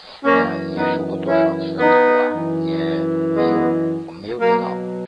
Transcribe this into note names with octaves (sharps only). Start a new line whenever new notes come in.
F#2 E3 A#3 C#4
B3 D#4
C#4 E4
B3 D#4
F#2 E3
G#3 B3
B2 F#3 A#3